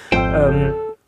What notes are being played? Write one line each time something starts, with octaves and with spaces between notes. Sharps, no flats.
G#1 F2 F4 C5 G5 E6 G6
A4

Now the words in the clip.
ähm,